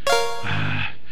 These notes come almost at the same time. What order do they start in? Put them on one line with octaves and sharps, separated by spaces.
C#5 F5 A#4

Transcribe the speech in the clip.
ah,